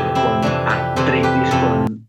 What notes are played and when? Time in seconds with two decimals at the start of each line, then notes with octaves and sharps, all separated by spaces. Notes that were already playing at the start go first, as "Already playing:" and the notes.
Already playing: F2 C3 E3 G4
0.15 C4 E4
0.42 F2 C3 E3 D4
0.69 G4 B4
0.96 F2 C3 E3 A4 C5
1.23 G4 B4
1.51 F2 C3 E3 F4 A4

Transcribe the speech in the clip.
con artritis, con...